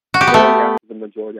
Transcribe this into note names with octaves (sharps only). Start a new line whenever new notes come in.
F#4
G4
B3
A3